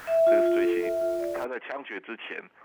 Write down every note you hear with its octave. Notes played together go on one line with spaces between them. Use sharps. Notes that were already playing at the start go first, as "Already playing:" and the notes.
E5
F4
F4
A4
E5
F4
D5